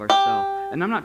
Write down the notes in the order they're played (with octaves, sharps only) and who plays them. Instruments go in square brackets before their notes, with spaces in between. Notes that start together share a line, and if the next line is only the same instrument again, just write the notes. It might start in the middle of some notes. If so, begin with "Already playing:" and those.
[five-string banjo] G4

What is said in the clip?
ourselves. And I'm not